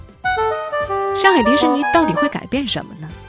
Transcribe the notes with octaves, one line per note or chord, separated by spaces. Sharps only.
F#5
A4
D#5
D5
G4
A#5
D5
B3
G#5
D#4
D5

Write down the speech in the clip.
上海迪士尼到底会改变什么呢？